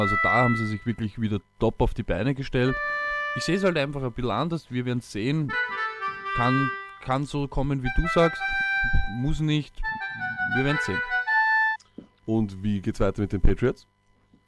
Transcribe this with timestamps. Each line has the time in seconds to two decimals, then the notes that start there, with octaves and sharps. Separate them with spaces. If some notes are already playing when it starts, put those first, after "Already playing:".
Already playing: E5
2.66 D5
5.49 A4
5.53 B4
5.71 G4
5.77 A4
6.01 G4
6.24 G4
7.86 G5
8.05 E5
8.22 G5
8.40 G5
9.84 A5
10.01 G5
10.20 F#5
10.37 F#5
10.51 F#5
10.55 G5
10.68 A4
10.73 B4
10.92 B4
11.10 F#5
11.27 A5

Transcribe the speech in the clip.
Also da haben sie sich wirklich wieder top auf die Beine gestellt. Ich sehe es halt einfach ein bisschen anders. Wir werden sehen. Kann, kann so kommen, wie du sagst. Muss nicht. Wir werden sehen. Und wie geht's weiter mit den Patriots?